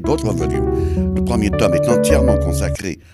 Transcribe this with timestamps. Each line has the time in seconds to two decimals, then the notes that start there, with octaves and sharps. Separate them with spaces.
0.04 C#2 E4
0.23 B2
0.40 C#2 F#4
0.54 G4
0.60 C#2
0.67 F#4
0.79 E2
0.97 F#3
1.16 F#3
1.35 F#3
1.53 D3 D5
1.72 D3 D5
1.90 A3 B4
2.09 D2 C#5
2.28 C#3 D5
2.47 C#3